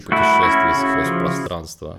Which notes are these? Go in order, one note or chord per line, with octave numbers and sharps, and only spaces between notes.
A3 E4 F#4
C#4 E4 F#4
C#3
F3